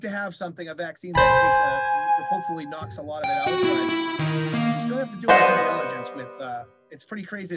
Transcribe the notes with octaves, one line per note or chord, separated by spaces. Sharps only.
C5 G#5 B5
G5
F#4
E4
E4
D#3
A#3
G3 B3 C5 D#5 F#5